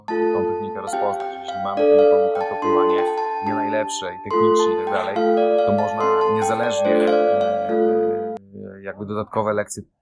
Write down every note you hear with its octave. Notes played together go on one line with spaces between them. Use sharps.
A3 F4 A4 A5
F5
C4 G4 G5
G5
F5
D4 A4 D5
F5
G5
A5
D4 F4 A4 C6
A5
G5
A5
A5
D4 G4 A5
A3 F4 A4 C6
A5
G5
A3 F4 A4 F5
D5
F5
A5
C4 A4 C6
A5
G5
D5
A3 D4 F4 A4 C5
F5
D5
F5
A3 F4 A4